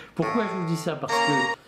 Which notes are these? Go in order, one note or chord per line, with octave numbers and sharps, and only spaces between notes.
A2
A#3 C#4 A#5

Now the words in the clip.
Pourquoi je vous dis ça? Parce que